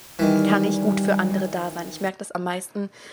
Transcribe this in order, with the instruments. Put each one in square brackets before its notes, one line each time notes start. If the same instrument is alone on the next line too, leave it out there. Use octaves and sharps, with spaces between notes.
[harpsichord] D#3 E3 [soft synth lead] G3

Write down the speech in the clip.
kann ich gut für andere da sein. Ich merke das am meisten